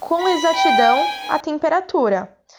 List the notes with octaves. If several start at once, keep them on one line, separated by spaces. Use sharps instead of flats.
B5
G5
G#5